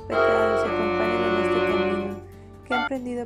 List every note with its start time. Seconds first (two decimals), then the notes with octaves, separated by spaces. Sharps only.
0.12 C4 E4 F#4 G#4 A#4
0.64 F3 F#3 D4 F4 F#4
2.71 D4 D5 F5 F#5